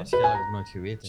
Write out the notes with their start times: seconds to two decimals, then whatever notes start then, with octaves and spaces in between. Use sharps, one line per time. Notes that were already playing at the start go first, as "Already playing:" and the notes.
0.13 B4
0.24 G#5
0.35 A#5